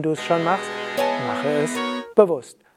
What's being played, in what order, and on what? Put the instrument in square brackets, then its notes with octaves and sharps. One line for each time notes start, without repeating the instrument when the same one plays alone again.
[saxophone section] G2 B2 G#3
[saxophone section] E3 G#3 [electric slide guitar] B3 [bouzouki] C#5 G#5 A5
[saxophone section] D#4 F#4 C#5 [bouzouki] A#4